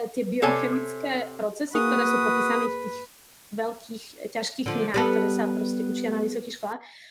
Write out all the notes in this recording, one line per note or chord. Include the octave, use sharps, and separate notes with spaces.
C3 A4 C#5 G#5
A#3 F#4 G#4 B4 D#6
D3 F3
G3 B3 A4